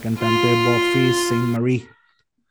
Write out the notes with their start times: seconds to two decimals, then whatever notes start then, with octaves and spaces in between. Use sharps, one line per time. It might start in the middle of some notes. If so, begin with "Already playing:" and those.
0.19 F4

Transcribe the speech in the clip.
cantante Buffy Saint Marie.